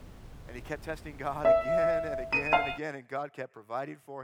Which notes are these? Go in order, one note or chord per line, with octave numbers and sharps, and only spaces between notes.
E5
D#7
F5